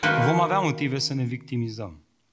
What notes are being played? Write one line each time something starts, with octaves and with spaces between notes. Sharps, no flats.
D#3 A#3 D#4 F#4 B4 C5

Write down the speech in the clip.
Vom avea motive să ne victimizăm.